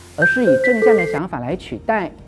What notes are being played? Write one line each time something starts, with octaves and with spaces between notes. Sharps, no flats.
G6
C5
B6
A4
C7